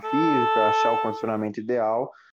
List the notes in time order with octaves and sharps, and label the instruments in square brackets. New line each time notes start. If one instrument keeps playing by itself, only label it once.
[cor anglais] A4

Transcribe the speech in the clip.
física, achar o condicionamento ideal.